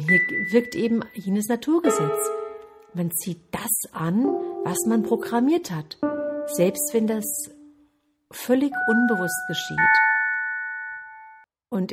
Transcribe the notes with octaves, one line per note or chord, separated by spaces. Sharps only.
B6
G#4 A4 E5
F4 G4
D4
F#5 F#6
A5 F#6 A6 A#6 C#7